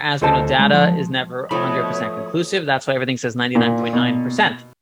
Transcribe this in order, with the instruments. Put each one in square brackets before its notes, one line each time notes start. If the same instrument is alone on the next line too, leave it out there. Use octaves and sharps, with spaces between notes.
[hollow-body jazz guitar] D2 F4 A4 C5 D#5 A5
G#3
F3
[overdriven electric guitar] B2 B5 [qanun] F3 A3 [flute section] C#5 D#6
[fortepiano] A#2
B2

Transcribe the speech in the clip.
as we know, data is never 100% conclusive. That's why everything says 99.9%.